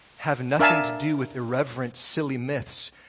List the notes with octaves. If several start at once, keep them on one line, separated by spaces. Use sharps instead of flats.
D4 A#4 E5 F5 G#5 A5